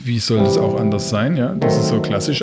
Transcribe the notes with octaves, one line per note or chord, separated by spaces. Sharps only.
C3 E3 G3
D#3 F#3 A3 C4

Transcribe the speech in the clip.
Wie soll das auch anders sein? Ja, das ist so klassisch.